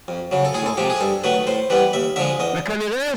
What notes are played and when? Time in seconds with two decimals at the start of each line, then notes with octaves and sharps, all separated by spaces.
0.08 F2
0.31 C#3 F#3
0.45 A4
0.54 A2 G#4
0.66 A4
0.77 F3 G#3 G4
0.90 G#4
1.01 G2 A4
1.24 D#3 F#3 A3 B4
1.47 A2 C5
1.70 E3 G3 B3 B4
1.93 D#2 E5
2.16 D3 F3 G#3 E5
2.40 E2 D#5